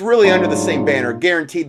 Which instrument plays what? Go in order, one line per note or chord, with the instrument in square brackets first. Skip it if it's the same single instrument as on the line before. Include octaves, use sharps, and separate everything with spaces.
[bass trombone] G#2 [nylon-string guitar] F#3 A3 D4 [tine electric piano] D#4 F4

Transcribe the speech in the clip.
really under the same banner. Guaranteed